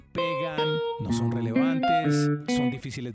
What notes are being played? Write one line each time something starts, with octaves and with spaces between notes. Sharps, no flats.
C5
A#4
A#2
C4
F5
D3
B3